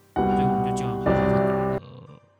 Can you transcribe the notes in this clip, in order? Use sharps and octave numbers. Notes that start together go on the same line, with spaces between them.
C2 B2 G3 F#5
C2 C3 F#3 D5